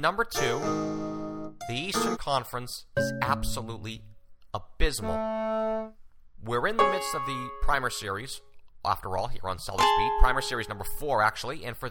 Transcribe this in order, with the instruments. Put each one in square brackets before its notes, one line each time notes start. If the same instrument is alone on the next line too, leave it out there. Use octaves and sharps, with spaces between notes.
[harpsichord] F4 G4 A4 A#4 D5
G#2 B2 D#3
F5
E3 F3 A3 A#3 G#4 A#4
[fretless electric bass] C3 A3 C#4 [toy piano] C#5
[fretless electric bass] G#2 A3
[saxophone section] A3
[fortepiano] G#4 C#5
[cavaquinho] G#4 A5 C6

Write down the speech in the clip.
number two, the Eastern Conference is absolutely abysmal. We're in the midst of the primer series, after all, here on Celtics Beat. Primer series number four, actually. And for